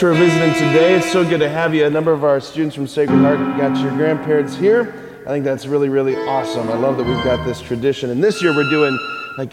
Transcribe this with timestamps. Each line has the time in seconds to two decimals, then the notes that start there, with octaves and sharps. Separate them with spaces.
0.12 E4 F4
3.08 C#3 F#3 C4
6.09 E3 E4 A4
6.59 D#3 B3
7.03 D#2 A#3 C6 G6
8.33 E6 F6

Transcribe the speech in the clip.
who are visiting today. It's so good to have you. A number of our students from Sacred Heart got your grandparents here. I think that's really, really awesome. I love that we've got this tradition. And this year we're doing like